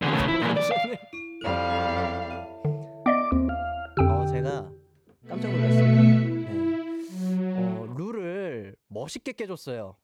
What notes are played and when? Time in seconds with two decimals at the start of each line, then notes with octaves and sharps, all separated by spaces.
0.02 E2 D3
0.14 A2 C#3
0.28 E4
0.41 A#2 E3
0.57 D5
0.72 F5
1.44 F2 G3 F5
2.65 D3
3.06 B3 D5 D#5 D6
3.32 D#2 C4
3.49 F5
3.97 F2 D3 G4 G5 E6
5.21 B2 A3 B4 E5 B5 C#7
6.19 E4
7.08 F#3